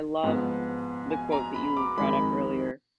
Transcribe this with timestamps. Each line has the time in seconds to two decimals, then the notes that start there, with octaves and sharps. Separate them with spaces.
0.23 G#2 F3 B3
1.10 G#5
1.32 A#5
1.54 B5
1.77 D6
1.98 F2 D#3 G#3 B5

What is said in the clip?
love the quote that you brought up earlier